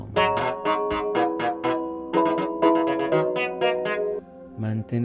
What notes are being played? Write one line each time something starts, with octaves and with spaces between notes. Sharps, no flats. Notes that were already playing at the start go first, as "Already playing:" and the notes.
F#3 G#4 D#5 A#5 C#6
A#2
B2
G#2 G#4 D#5 A#5 C#6
G#2
A#2 E4 B4 F#5 B5
A#2
B2 E4 B4 F#5 B5
F#2 E4 G#4 B4 E5 B5
G#2
F#2
G#2 E4 G#4 B4 E5 B5
A#2
C#3
C#3
D#3 F#4 B4 D#5
B3
A#3 F#4 B4 D#5
G#3